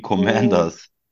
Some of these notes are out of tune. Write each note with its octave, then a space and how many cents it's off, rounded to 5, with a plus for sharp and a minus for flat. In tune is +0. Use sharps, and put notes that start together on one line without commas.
G#3 -45